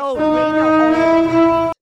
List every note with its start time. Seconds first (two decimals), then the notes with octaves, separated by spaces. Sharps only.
0.17 D#4
0.53 D#4
0.91 E4
1.28 E4